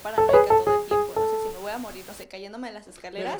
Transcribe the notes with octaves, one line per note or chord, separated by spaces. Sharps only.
A4
C#5
G#4 B4
A4
G#4
G#4
A4